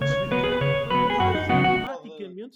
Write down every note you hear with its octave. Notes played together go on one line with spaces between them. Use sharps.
C#3 C#5
F#3 B3 B4
G#4
B4
C#3 C#5
F#3 B3 B4
G#4
F#2 F#4
D#4
C#3 F#3 B3 F#4
F#4